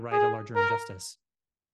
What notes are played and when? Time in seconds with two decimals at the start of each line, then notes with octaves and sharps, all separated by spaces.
0.12 G#4
0.56 A#4